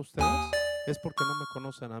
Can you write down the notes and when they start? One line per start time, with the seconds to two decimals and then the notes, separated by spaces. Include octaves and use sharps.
0.19 D#2 G#5 D#6
0.53 D5 A6
1.18 C#6 F6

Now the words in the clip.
ustedes es porque no me conocen a